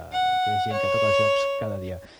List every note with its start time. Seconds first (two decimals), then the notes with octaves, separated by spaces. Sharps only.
0.12 F#5
0.72 C#5